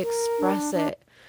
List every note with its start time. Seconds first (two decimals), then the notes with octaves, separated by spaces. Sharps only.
0.03 A#4
0.38 D4
0.74 D4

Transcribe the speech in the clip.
express it